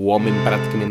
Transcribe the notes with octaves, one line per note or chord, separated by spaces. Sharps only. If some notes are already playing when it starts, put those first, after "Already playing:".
C3 G#3 A4